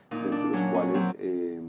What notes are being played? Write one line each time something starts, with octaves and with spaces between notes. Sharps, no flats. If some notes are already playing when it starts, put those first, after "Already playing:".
A#2 D#4
D4
F#3 C#4
C#4
F#3 C4